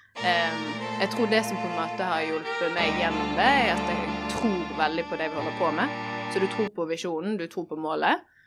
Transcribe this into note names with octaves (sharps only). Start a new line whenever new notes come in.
A#2 A3 A#4 D5
A4 C5
F4 A4
D#4 G4
G4 A#4
D2 D3 G3 D#4 G4
F4 A4
G4 A#4
F4 A4
D4 F4
D4
A#2 G3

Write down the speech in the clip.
Um, jeg tror det som på en måte har hjulpet meg gjennom det, er at jeg tror veldig på det vi holder på med. Så du tror på visjonen, du tror på målet.